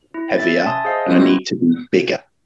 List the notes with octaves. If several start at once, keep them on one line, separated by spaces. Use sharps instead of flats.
E4
C#4 E5 A6
E5 G#5 A5 C6 D#6 A6
G#4 C5 D#5 F5 D#6
B3 C4 E4 F4
A#3